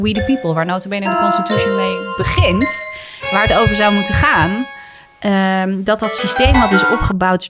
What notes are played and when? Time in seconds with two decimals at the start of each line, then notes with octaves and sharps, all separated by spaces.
0.15 C5 F#5 A6
1.05 E4 F4 A#5 G#6
1.50 A#4 C5 D#5 C6 F6
2.61 D#5 C7
3.21 C#5 G#5
6.03 A4 D5 E5
6.18 B3 E4
6.36 G5
6.54 F#5 A5 B5 C#6
6.71 D#4 B4 F6
6.93 C#6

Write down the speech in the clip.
we the people, waar notabene de Constitution mee begint. Waar het over zou moeten gaan. Um, dat dat systeem wat is opgebouwd